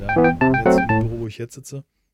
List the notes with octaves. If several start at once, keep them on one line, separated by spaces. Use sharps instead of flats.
G5
E3 B3
G5
C3 A5
G5
F#3 A3 C4 F#5
G5
A2 A5